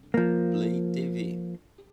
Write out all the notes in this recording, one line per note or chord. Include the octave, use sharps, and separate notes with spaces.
F3 A#3